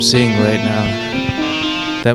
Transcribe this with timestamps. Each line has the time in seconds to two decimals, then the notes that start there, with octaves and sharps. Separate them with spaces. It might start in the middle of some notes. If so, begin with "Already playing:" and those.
Already playing: A#2 G3 A#3
0.14 A#2 A3
0.38 A#3
0.63 A#3
0.88 F4
1.12 G3 C4
1.38 D3 D#4
1.52 D#3
1.62 F3 D#4
1.86 D#4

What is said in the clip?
seeing right now that